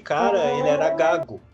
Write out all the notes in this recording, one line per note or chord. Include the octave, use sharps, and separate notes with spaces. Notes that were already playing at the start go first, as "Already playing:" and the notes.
A#3
B3
C4
C#4
E4
E4